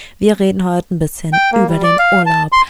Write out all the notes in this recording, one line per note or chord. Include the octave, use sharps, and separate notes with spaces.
G5
A#3
G3
D5
F5
A5
C6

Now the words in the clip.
Wir reden heute ein bisschen über den Urlaub,